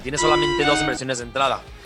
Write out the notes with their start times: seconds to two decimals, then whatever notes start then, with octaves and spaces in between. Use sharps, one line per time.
0.16 F4 B5
0.61 D#4 F#5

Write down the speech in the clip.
Tiene solamente dos versiones de entrada.